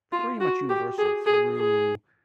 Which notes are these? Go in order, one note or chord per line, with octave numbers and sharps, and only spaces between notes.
F4
F#4
G4
G#4
G#4
G#4